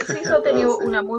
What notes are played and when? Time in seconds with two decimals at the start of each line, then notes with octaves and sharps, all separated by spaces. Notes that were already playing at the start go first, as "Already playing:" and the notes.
0.12 G#4
0.35 A4
0.50 G4
0.58 G#4
0.81 G4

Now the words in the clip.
Siso ha tenido No, sí. una muy